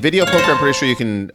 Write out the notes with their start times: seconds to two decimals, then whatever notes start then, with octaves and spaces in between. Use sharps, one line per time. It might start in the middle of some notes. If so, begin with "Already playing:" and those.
0.22 F5
0.27 C#5
0.33 A#5
0.38 C5
0.44 A5